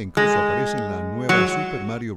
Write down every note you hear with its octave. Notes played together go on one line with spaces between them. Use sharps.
G#3
F#3